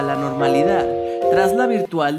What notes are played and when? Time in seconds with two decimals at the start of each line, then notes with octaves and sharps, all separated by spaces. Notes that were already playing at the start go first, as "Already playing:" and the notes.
Already playing: A#4 D#5 F#5 B5 D6
0.39 F4 A#4 C#5 F5
1.21 G4 C5 F5